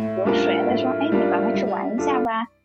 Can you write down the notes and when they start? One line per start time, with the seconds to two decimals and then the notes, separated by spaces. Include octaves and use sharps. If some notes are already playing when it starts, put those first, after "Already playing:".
Already playing: A2
0.25 G3 D4 F4 A#4
0.68 A2
1.12 G3 D4 F4 A#4
1.55 G3
1.98 D4 F4 A4